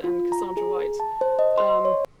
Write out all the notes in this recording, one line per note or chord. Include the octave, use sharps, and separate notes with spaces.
F4
A#5
G#4
A5
C5
D#5
C6
C#5